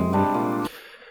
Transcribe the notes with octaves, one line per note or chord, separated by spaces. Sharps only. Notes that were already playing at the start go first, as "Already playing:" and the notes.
Already playing: C3 G#3
G3 D4
A#2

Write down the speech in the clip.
Mhm.